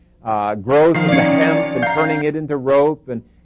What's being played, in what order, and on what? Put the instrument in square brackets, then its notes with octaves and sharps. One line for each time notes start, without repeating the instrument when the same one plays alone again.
[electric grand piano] D#3 F3 F5 [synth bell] C7
[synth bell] C#4 D5
[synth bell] F5 C7 [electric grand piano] A#5 G6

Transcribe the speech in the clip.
uh, growth of the hemp and turning it into rope and